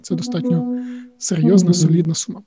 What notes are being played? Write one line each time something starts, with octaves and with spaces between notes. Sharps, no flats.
B3
B3
B3
A#3
F#3
F3
D#3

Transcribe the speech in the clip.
Це достатньо серйозна, солідна сума.